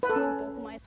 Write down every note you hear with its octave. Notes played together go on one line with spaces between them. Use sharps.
B4
A4
C#4